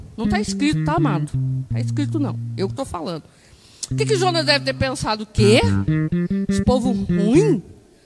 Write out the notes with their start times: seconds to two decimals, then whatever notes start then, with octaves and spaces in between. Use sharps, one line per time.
0.24 G#3
0.48 G3
0.73 D#3
0.97 D3
1.34 C3
1.70 A#2
3.91 C3
5.38 A#2
5.63 G2
5.88 D#3
6.12 F3
6.30 G3
6.49 G3
6.66 G#3
6.85 G3
7.09 F3
7.35 D#3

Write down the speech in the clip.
Não está escrito, tá, amado? Está escrito não. Eu estou falando. O que, que Jonas deve ter pensado? O quê? Esse povo ruim?